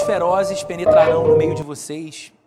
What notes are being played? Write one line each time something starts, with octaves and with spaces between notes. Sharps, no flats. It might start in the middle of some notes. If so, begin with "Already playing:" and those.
Already playing: D5
D#5
B4
A#4